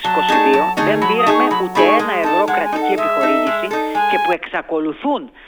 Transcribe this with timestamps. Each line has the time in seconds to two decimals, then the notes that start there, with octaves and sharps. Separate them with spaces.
0.04 F#3 A5
0.28 A3 D#4 G#4
0.53 F#3
0.77 A3 D#4 G#4
1.01 F#3 B5
1.18 D#6
1.27 A3 D#4 G#4
1.34 C#6
1.51 F#3 B5
1.75 A3 D#4 G#4 B5
1.87 C#6
1.99 G#3
2.23 D#4 A4 A5
2.48 G#3 F#5
2.65 G#5
2.72 D#4 A4
2.81 F#5
2.97 G#3 E5
3.21 D#4 A4
3.47 G#3
3.71 D#4 A4
3.95 G#3 G#5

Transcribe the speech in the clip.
2022 δεν πήραμε ούτε ένα ευρώ κρατική επιχορήγηση και που εξακολουθούν